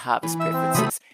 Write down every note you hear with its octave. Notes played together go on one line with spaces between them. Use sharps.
E3
E5
C4
C3 F#3 A3 B5 D#6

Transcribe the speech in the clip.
harvest preferences.